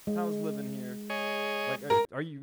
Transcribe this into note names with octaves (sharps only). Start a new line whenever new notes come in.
G#3
G#4 C#5 D#5
G#2 A#4